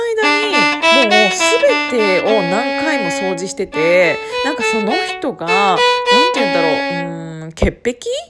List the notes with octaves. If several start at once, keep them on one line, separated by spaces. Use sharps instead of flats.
D4
D4
E4
F#4
E4
D4
D4
C#4
D4
A4
B4
A4
F#4
A4
B4
B4
C#4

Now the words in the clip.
間にもうすべてを何回も掃除してて、なんかその人が、なんて言うんだろう、うん、潔癖